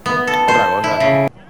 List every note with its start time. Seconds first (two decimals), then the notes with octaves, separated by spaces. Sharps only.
0.06 B3
0.27 A4
0.48 C5
0.84 E4
1.00 C#3